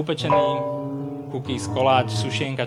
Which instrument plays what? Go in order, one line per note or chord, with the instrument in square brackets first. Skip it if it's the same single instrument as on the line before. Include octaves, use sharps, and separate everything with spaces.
[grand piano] B2
[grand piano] C3 [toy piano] A#4 D5 G5 B5
[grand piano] C#3
C#3
C#3
D3
C#3
G2
G2
G#2
A2
G#2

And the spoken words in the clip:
upečený cookies, koláč, sušienka,